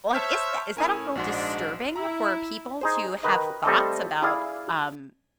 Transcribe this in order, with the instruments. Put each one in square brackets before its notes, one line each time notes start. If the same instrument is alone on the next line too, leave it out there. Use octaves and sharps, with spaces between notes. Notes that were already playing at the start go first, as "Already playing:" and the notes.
[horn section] C5 C#5 E5 [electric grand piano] A5 F6 G6
[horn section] A2 C#4 E4 [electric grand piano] A#4 G#5 D#6
[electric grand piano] A#1 F#4 C6 [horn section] G#2 D4
[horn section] E4 [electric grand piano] A#5
[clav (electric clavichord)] D#4 G#4 C5
D#3 B4 D#5
G3 A3 C4 A4 D#5
E4 G#4 D5 F5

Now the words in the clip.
Like is that is that a little disturbing for people to have thoughts about um